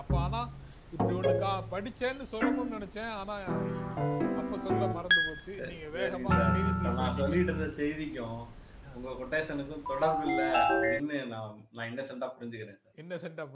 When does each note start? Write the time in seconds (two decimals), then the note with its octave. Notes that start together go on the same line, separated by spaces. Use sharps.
0.10 B1 C#3
1.00 A2 F#3 A#3 B3 C#4
1.23 A2 F3 G#4 C#5 G#6
2.41 C4 D4 C5 E5 F5
3.47 B2 E3 G3
3.97 D3 B4 F5
4.20 G3 B3 C4 E4
4.69 A2 F#4
5.11 G#6
6.29 E2 A#2 F#3 A5 E6 F6
9.86 B5
10.02 G5
10.25 E4 F#5 C7
10.54 F5 G5 G#5 E6 E7 F7
10.69 E4 G4 C#5 G6
10.82 C#5 A6 A#6 C7